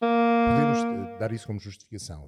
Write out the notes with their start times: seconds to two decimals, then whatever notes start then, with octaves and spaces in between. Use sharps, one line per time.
0.02 A#3